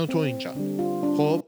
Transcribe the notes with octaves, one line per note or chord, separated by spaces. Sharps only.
C4
D3 G3 D4
F4
D4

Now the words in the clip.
و تو اینجا. خب